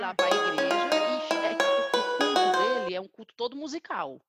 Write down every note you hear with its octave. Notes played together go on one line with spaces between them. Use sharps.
C#5
G#4
C#4
F4
D#4
E4
C#5
B4
G#4
F#4
C5